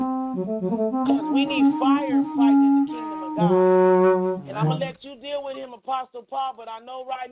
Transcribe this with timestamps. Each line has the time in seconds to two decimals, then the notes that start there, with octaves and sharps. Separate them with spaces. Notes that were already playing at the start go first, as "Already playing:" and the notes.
Already playing: C4
0.35 F#3
0.45 A3
0.60 F#3
0.70 A#3
0.76 A3
0.91 C4
1.06 C#4
1.19 D#4
1.32 C#4
1.45 D#4
1.58 C#4
1.71 D#4
1.84 C#4
1.97 D#4
2.10 C#4
2.23 D#4
2.36 C#4
2.88 D#4
3.39 F3
3.48 F#3
4.60 D#3